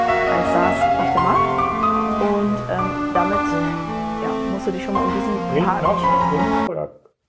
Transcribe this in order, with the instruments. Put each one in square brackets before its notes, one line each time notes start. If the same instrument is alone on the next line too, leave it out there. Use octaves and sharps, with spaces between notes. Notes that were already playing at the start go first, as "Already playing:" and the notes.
Already playing: [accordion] A#3 F#4 [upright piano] F5
[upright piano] E5
[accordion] C#4 [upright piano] D#5
[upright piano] D#5
[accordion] C3 [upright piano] E5
[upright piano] F5
[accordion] C3 [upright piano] F#5
[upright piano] C6
[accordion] A3 [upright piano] C#6
[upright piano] D6
[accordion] A3
[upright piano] D#6
[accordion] G#3
B2
[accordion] D4 [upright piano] D6
[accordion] D4 [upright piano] D6
[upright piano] D6
[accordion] E3
A3
C4
C4
[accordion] A#3 [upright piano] C6
[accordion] F3
F3
[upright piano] C6
[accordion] C#4 [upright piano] B5
[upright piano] A#5
[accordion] A3 [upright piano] A#5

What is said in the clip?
als SaaS auf den Markt. Und ähm, damit ja, musst du dich schon mal um diesen bringt Part noch, nicht kümmern. Bringt noch oder,